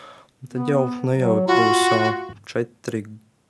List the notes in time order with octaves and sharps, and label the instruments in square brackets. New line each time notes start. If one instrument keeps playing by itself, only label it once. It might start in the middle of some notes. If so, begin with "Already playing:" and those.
[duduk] B3
F#3
[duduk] F4 [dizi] F#4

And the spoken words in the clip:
Un tad jau, nu, jau būs četri